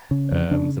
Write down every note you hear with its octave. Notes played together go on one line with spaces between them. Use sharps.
C#3
F2
C#3 D4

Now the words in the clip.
آه، مثل